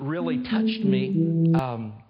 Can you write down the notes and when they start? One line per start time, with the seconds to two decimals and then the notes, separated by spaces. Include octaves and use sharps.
0.20 B3
0.51 A3
0.83 G3
1.15 E3